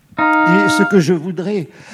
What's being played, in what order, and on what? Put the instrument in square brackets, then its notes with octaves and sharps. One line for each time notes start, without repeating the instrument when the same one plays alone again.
[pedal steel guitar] D#4 [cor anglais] F5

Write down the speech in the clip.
Et ce que je voudrais